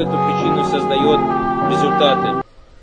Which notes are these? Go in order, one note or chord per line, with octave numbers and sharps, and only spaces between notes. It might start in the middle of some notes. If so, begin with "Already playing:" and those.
Already playing: F#2 C#3 F#3 B3
G#4
G2 D#3 F#3 A#3 C#4
G#4
D2 C3 F3 A3
G4
F#2 D#3 F#3 A#3 C#4
C3 E3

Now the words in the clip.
эту причину и создает результаты.